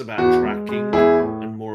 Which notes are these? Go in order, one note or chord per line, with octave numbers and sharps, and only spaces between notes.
E2 F#4
G#3
G#3
E2 E4 G#4
A2